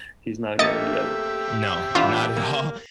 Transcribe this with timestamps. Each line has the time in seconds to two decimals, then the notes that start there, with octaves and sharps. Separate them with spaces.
0.59 A3 A#3 G4 D#5 E5 A6 C#7
1.95 E3 B3 D4 F4
2.36 A#3